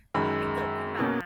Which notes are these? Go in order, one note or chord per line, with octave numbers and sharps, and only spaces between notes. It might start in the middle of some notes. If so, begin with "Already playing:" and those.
F#2 D#3 G#3 B5
B2 A#3 C#4